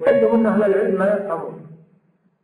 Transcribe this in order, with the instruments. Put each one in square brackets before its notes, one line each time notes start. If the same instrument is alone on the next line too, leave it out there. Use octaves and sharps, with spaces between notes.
[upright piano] C#5